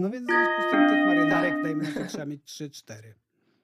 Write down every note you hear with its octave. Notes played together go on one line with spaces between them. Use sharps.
F4 D#5 G#6 A#6
C4 D4